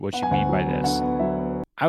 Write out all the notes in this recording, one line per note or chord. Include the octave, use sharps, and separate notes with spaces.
B3 F#5
G#5
D2 F#5
F#3
B3
D3 F#5
B3
F#3 E5
B3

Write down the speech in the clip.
what you mean by this." I